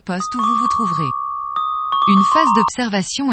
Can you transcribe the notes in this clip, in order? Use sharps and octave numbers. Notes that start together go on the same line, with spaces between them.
D#6
C#6
D6
C#6
D#6
C#6
D6
C#6
C6
A#5